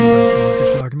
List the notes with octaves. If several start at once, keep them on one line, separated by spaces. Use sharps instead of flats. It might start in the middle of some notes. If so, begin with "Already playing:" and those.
Already playing: A#3
C5